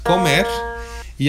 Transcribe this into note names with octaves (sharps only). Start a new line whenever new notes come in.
A#3